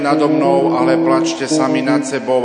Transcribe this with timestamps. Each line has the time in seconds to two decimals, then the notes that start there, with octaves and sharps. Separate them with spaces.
0.09 D#3
0.22 D3
0.26 D#3
0.44 F3
0.61 E3
0.79 E3
1.50 D#3
1.68 D#3
1.86 D3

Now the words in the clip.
nado mnou, ale plačte sami nad sebou